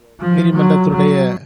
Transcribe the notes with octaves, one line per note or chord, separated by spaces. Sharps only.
F3
F#3
F#3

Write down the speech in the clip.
நீதிமன்றத்துடைய